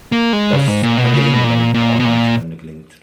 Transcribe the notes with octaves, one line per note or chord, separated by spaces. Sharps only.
A#3
G#3
C#3
G#2
A#2
B2
C#3
B2
A#2
A#2
B2
A#2